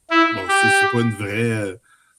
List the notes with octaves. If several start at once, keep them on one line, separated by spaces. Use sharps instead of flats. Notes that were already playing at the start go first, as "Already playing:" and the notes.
E4
G4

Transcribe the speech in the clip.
bon, c'est pas une vraie, euh,